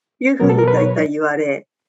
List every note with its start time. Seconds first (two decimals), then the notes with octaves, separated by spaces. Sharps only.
0.40 B2 F#3 B3 A#4
0.49 A4
0.58 A#4
0.68 B4
0.77 C#5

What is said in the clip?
いうふうに大体言われ、